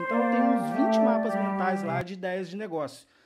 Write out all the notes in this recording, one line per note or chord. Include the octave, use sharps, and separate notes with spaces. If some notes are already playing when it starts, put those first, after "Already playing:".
Already playing: C5
A#3 D5
G4
A3 G4
D5
G3 G4
G4
C3 F5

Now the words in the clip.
Então, eu tenho uns 20 mapas mentais lá de ideias de negócio.